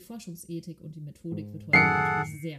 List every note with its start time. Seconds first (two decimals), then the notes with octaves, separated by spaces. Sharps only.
1.32 G#2
1.73 F#2 A2 D#3 G#4 A4 F#5 C7 C#7